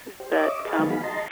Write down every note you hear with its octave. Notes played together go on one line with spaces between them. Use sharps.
G4 C5
C#5 D#5 E5 D6
G4 G#4 B4 D#5 F5 A5
D#3 F#3 G#3 B3 D#4
F#4 G#4 F5 B5
D#5 A5 A#5 C6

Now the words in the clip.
Is that um,